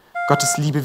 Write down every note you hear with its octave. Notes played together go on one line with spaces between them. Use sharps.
F5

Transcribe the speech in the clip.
Gottes Liebe.